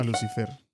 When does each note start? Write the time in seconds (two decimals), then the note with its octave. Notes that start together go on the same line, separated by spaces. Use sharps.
0.14 F#5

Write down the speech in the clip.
a Lucifer,